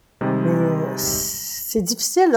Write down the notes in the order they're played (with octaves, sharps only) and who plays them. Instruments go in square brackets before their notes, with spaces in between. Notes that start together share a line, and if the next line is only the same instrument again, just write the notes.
[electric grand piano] C3 D#3 G3 G#3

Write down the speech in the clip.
mais euh, c'est difficile.